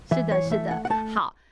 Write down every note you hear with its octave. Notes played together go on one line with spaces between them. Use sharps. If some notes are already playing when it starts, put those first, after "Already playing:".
E3 E5
C#5
A3 E5
F#5
F#5
A3 A5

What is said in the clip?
是的，是的。好，